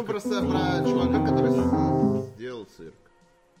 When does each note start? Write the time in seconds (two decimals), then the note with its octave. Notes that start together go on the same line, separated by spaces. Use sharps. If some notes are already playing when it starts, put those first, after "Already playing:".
0.24 B3
0.40 F2
0.54 D#3
0.69 C3
0.84 B3
0.99 F2
1.14 D#3
1.28 C3
1.43 B3
1.58 F2
1.73 D#3
1.88 C3
2.03 G#2